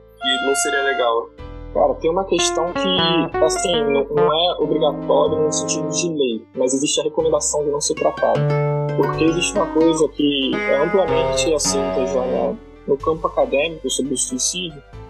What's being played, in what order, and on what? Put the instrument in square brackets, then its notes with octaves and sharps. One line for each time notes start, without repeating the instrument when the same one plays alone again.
[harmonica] F5
[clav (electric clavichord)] F4
C#4
E3
F#4
F5
A#3
F3
[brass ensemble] E3 C4 D#4 A4
[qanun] C#5
G5
D3
A4
C5
F#4
C#4
D#4
D#4
[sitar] G#3
C3
F#2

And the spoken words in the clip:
que não seria legal. Cara, tem uma questão que, assim, não, não é obrigatório no sentido de lei, mas existe a recomendação de não ser tratado. Porque existe uma coisa que é amplamente aceita já na, no campo acadêmico sobre o suicídio,